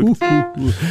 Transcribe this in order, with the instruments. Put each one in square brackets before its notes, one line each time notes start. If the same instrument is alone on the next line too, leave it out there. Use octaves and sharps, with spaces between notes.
[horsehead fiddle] F4